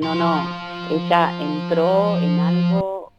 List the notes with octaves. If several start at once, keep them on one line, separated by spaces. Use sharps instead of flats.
F3 C6